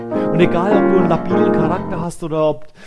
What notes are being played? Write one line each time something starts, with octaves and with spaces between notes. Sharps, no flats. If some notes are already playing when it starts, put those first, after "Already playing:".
Already playing: A#2
G#3 C4 D#4
A#2
G3 C#4 F4
A#1
A#2 G#3 D#4
F1